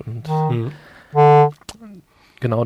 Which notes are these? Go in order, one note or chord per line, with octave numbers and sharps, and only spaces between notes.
D#3
D3